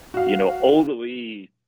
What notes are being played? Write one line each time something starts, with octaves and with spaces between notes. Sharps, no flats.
F#4 F5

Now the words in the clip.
you know, all the way